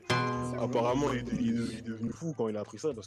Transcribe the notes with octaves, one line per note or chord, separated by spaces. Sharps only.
B2 C6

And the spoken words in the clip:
apparemment il, est- il est- il est devenu fou quand il a appris ça parce